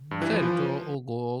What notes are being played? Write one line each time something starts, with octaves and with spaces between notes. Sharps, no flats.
G2
E3
F3
F3